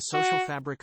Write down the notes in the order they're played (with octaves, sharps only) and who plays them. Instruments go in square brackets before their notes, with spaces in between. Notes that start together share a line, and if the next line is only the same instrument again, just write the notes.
[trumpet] F#4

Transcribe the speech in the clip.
social fabric